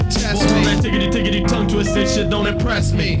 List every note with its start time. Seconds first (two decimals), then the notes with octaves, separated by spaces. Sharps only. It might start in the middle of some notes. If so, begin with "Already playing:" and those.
0.40 G#2 D#3 G#3 C4 D4
0.93 C4
1.44 A#2 F3 A#3
1.96 C4